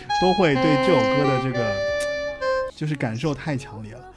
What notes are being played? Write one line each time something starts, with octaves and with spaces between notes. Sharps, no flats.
G#5
C4
G4
D5
C5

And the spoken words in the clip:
都会对这首歌的这个就是感受太强烈了。